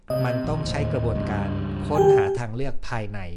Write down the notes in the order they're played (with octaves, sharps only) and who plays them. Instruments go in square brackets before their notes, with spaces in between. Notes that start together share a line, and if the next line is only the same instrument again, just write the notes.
[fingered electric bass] C3 [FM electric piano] D#5
[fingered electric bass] A#1
D1 D#2
C#2 G2
[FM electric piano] G4 G5 G#5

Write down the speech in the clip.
มันต้องใช้กระบวนการค้นหาทางเลือกภายใน